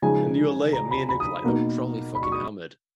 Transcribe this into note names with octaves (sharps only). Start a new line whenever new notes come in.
C#3 F3 G#3 D#4 G#5
A#5
B5
B5
D#6
B2 A#3 D#4
B5
C#6
D#6